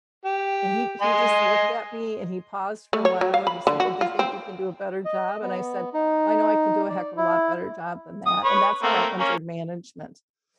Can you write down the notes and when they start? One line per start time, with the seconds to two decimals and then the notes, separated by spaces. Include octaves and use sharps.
0.25 G4
1.01 D#5 G#5 C6
2.93 A3
3.05 C#5
3.21 F#3
3.34 F5
3.47 B5
3.67 D3
3.80 F#4
4.01 F4
4.19 C4
5.05 D#5
5.42 B3
5.94 D#4
6.89 D5
7.17 E4
8.26 D#6
8.44 B4 C#5
8.83 A3 A#3 C4
9.19 A#3 C#4